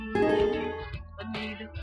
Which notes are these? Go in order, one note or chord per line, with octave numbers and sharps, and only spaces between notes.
G#4
D#4
A4